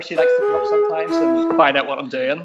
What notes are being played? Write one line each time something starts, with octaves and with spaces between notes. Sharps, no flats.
B4
G#4
E4